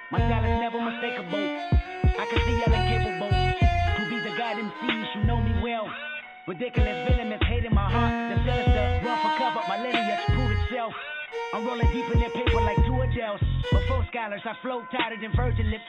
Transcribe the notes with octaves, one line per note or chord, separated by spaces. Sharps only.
A#3
A#3
A#3
B3
D4
F4
F#4
A#4
F#4
F#4
F4
G#4
G#4
D#4
B3
A#3
B3
A#3
B3
D#4
F4
F4
G#4
A#4
A#4
B4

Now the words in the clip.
My style is never mistakable. I can see y'all incapable to be the god MCs. You know me well. Ridiculous, venomous, hate in my heart. The sinister, run for cover. My lineage prove itself. I'm rolling deep in their paper like two Adele's. Before scholars, I flow tighter than virgin lips.